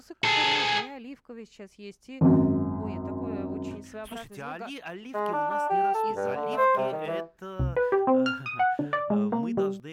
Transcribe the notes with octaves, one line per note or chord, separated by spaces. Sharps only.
G#4 A4
G#1 F#2
G#3
D4
D4
G4
A4
G2
D3
C5
C3
D#3
E3
C2
B4
G4
C4
F6
D#6
F#5
D3
D5
G#3
A#3
G3